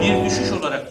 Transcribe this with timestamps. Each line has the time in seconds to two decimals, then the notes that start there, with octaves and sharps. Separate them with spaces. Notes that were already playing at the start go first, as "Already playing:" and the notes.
Already playing: A1 G2 E3
0.08 F#4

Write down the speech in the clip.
bir düşüş olarak